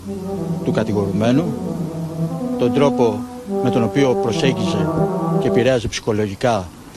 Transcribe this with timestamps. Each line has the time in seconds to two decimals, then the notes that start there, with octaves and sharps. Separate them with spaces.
0.04 G3
0.15 F#3
0.25 G3
0.36 E3
0.47 F#3
0.57 E3
0.68 F#3
0.78 A3
0.89 F#3
1.00 E3
1.11 F#3
1.21 B3
1.32 B3
1.44 A3
1.54 F#3
1.65 E3
1.75 D#3
1.86 E3
1.96 D#3
2.07 E3
2.18 E3
2.29 C4
2.39 B3
2.49 B3
3.46 G3
4.32 E3
4.43 F#3
4.53 F#3
4.64 E3
4.74 D#3
4.85 E3
4.96 G3
5.07 F#3
5.17 E3
5.32 G3
5.46 G3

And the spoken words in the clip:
του κατηγορουμένου, τον τρόπο με τον οποίο προσέγγιζε και επηρέαζε ψυχολογικά